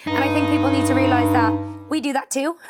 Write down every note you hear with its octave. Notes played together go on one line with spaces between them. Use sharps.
G2 D#4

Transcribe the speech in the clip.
And I think people need to realize that we do that too.